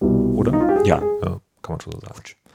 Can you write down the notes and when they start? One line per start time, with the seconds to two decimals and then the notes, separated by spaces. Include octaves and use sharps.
0.01 C2 B2 G3
0.53 D#4
0.60 F4
0.69 G4
0.76 G#4
1.01 G#4